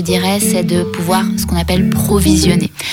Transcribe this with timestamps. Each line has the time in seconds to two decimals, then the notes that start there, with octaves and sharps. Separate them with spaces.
0.08 G2 A#4
0.42 F#3 A3
0.75 G2 A4
1.09 F#3 A3
1.42 D#2
1.75 D3 F#3 A3
2.09 D#2 G4
2.25 D#4
2.43 D3 F#3 A3 G4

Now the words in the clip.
dirais, c'est de pouvoir ce qu'on appelle provisionner.